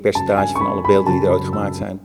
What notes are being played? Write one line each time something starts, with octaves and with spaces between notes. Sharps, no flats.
F#2 C#3 F#3 C#4 F#4 A5
G#5
C#6
B5
B5
F#2 C#3 F#3 C#4 F#4 A5
B5
E6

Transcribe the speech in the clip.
percentage van alle beelden die er ooit gemaakt zijn,